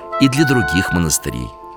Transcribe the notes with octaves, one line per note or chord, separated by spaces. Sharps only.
E5
F#5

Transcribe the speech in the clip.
и для других монастырей